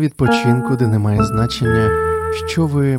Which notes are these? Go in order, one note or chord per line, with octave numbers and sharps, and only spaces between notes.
A#3 G#5 F6
C2 A3 E6
E2 A4 G#6